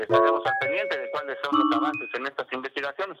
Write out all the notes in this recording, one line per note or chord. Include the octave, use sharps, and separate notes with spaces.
F4 A4 C#5 E5 B5 C#6
G5 G#6
C#5 C#7
D4 D#4 C#6 D6 E6 F#7
D#7